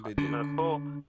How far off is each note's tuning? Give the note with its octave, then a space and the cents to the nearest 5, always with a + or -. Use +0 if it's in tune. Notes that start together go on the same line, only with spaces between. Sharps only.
D3 +0 C#4 +45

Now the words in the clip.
בדיוק. זאת אומרת, פה